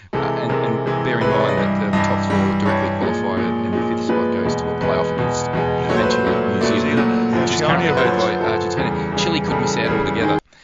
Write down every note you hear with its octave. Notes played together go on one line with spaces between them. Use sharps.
C3 E3 G#3 A4
C3 E3 G#3 A#4
C3 E3 G#3
C3 E3 G#3 B4
C#5
D5
D#5
G2 E3 G3
G2 E3 G3 D#5
G2 E3 G3
G2 E3 G3 C#5
A#2 F3 G#3
A#2 F3 G#3
A#2 F3 G#3
A#2 F3 G#3 B4
E2 B2 G#3
E2 B2 G#3 B4
E2 B2 G#3
E2 B2 G#3
A#2 F#3 A3 C#5
C5
B4
C5
A#2 F#3 A3
A#2 F#3 A3 D5
A#2 F#3 A3
F#2 D3 F3
F#2 D3 F3
B4
C5
F#2 D3 F3 C#5
F#2 D3 F3 A4
E2 C#3 E3 G3
E2 C#3 E3 G3
E2 C#3 E3 G3 A4
E2 C#3 E3 G3
D#3 G#3 G#4